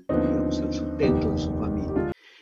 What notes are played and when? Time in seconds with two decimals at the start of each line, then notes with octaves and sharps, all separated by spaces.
0.09 D#2 D3 F3 B3 C4 D#4
1.02 F1 D#2 D#3 B3 D#4 G4
1.88 G4
1.95 D3 G#3 D4 F4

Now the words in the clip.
digamos, al sustento de su familia.